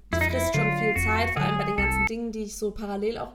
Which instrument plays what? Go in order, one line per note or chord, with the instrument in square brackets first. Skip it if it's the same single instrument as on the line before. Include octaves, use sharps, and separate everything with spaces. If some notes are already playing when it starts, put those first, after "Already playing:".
[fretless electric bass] F2 [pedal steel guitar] E4
[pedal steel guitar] D#4
E4
[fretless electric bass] D3 F#3 [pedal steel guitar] F4
[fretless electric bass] F2 [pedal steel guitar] F#4
[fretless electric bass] D3 F#3 [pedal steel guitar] G#4
[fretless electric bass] C2 [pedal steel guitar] A4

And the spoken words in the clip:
frisst schon viel Zeit, vor allem bei den ganzen Dingen, die ich so parallel auch